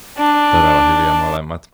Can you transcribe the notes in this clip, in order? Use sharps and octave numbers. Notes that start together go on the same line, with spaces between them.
D4